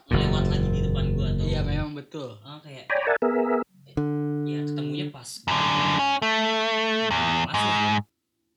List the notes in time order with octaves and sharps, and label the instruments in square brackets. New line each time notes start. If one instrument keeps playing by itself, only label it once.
[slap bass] F#1 E2 A#2
[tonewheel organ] C#5 D5 G5 G#5 A#5 B5
A#4 D5 E5 F#5 G#5 A5
B3 G#4 A#4 E5
[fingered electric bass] D3
[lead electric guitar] F#2 D3
C#4
A3
E2
G#2